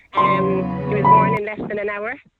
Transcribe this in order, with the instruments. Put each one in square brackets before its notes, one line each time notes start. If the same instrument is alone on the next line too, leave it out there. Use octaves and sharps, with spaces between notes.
[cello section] E2 C#3 F#3 B3 [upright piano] C6
[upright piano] B5